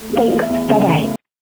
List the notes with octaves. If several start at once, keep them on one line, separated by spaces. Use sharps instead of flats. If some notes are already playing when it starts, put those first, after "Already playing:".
Already playing: A3
E2
F5
E2
E5
E2
C#3
A3